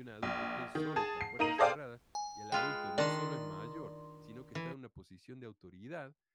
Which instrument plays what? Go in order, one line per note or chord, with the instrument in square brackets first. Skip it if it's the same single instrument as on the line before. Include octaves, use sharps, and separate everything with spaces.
[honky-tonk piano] A#1
D#3
G#4 A5
C7
A#3 D#4 A#5 D#7 F#7
G#4 A4 C5 D5 F5 G5
[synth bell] G#5
[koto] G#3 F4 B4 [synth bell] G5
[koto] D#3 D4 A5 [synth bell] D5 C6
[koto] E3